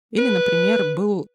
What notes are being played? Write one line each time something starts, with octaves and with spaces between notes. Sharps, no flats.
B4